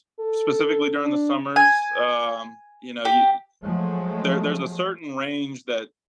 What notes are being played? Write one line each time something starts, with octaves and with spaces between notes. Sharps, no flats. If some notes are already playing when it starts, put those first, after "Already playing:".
A4
D4
G#5
G4
F3 F#3 G#3 A3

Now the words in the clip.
specifically during the summers, um, you know, you there there's a certain range that